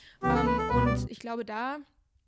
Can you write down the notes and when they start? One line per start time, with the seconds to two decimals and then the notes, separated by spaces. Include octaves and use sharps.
0.23 C#2 C#3 E3 B3 G4
0.35 A4
0.46 B4
0.58 A4
0.70 C#2 B2 G3 B3 B4
0.86 D5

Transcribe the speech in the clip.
Ähm, und ich glaube, da